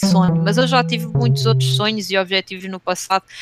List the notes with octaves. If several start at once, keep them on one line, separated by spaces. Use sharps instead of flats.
G3
F3
E3
C#3
C3
C#3
C3